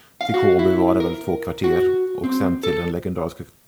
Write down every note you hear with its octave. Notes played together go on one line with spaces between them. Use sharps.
F5
F#4
E4
A#4
F#4
C4
A4